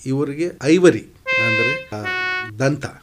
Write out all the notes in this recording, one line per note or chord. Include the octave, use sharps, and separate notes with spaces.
C5
F#4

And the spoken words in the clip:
ಇವರಿಗೆ ಐವರಿ ಅಂದರೆ ದಂತ